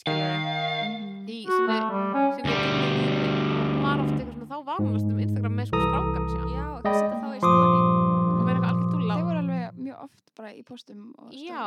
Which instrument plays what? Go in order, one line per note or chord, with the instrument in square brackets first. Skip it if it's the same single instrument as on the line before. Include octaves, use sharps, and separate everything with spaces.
[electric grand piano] D#3 [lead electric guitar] F5
[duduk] F#4
A3
G3
C#4
[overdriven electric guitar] D2 G3
[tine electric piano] G#2
C2 E3 A4 A#5 D#6
G#3 D5 D#5 G5 B5
[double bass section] G2 A#2 [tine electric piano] F3 [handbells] C6 D6 D#6